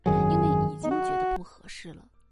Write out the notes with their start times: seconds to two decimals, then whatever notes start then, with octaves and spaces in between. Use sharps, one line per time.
0.06 G#1 F#2 D#3 F#3 G#4
0.84 D#4
0.91 F#4